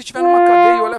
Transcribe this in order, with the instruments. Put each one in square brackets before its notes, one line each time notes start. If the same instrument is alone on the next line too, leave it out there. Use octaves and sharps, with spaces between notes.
[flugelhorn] F4